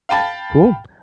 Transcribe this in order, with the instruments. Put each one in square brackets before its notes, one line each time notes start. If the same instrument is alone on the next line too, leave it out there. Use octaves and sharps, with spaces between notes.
[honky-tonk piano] F5 G5 A5 B5 A6